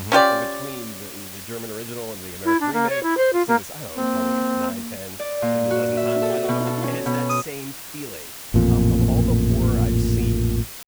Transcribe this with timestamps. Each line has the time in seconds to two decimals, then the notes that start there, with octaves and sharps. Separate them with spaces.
0.12 C#4 F4 G4 D5
2.45 E4
2.60 D4
2.73 A#3
2.89 C#5
3.03 E4
3.17 C5
3.32 F4
3.47 A#3
3.97 A#3 C4
5.20 D5
5.42 A#2
5.71 F#4
5.97 E5
6.22 A4
6.49 B2
6.67 A4
6.84 C#4
7.06 B2
7.29 D#6
8.54 A1 F2 A#2